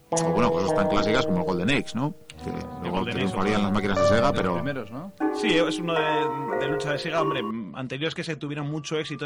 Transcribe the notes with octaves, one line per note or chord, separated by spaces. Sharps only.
E3
D#3
D#2 B3
A2 F#3
G2 C3 D5
C#4 D#4 F#4 G#4
A#4 F5 A#5 C6
F#4 G#4 C5 F5
E4 G4 B5 C6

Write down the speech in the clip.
O bueno, cosas tan clásicas como el Golden Axe, ¿no? Que luego triunfarían las máquinas de Sega, de los pero primeros, ¿no? Sí, es uno de, de lucha de Sega, hombre, anteriores que se tuvieron mucho éxito